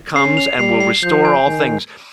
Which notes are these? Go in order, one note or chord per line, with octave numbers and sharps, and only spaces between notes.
C#4 C7
F7
G3 C7
C7
F3 G6
G#5
D#3 G#5